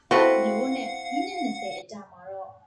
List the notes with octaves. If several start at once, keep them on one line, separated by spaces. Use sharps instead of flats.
C4 E4 F#4 A4 B4 F5 F#5